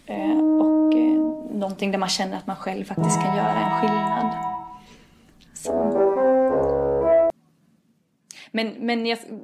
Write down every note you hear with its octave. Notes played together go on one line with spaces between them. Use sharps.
D#4
E3 G#3 E4 F#5 A#5 B5
E2
G3
C4
C#2
E4